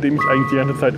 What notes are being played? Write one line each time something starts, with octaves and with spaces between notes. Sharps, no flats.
C#6 D#6 B6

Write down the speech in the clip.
dem ich eigentlich die ganze Zeit